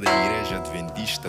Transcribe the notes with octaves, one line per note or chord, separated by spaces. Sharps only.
B2 F#3 E4 C6